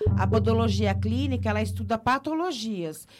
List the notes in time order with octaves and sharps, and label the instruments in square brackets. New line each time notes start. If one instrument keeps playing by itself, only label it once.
[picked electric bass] F#2 A#2 G3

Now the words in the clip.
A podologia clínica, ela estuda patologias.